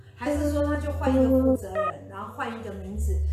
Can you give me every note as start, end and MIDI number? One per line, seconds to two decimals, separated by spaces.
0.26 0.75 62
1.07 1.55 60
1.75 1.90 75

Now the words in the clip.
还是说他就换一个负责人，然后换一个名字？